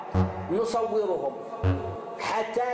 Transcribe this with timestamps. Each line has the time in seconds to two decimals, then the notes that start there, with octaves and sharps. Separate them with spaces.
0.14 F#2
1.63 F#2